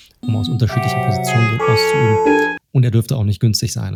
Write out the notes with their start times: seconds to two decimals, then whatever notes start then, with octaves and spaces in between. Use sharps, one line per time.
0.23 B3
0.69 C3 F#3 G4 E5 F#5
1.27 G#4
1.60 F2 C#4 A4 B4 G#5 A5 C#6 D6
2.26 D4 G4 A#4 G#5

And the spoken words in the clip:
um aus unterschiedlichen Positionen Druck auszuüben. Und er dürfte auch nicht günstig sein.